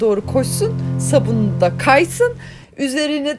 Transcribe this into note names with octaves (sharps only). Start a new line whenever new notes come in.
F2 C3